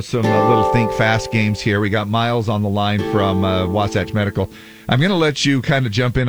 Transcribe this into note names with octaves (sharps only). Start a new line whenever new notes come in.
G3 D4 A4 C5
A3 E4 G4